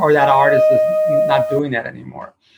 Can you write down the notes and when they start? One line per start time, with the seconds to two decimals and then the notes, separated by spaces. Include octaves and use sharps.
0.15 D#5